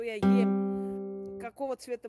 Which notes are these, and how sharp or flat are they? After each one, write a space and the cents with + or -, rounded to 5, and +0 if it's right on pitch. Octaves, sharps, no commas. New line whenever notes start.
G3 +0 C4 +0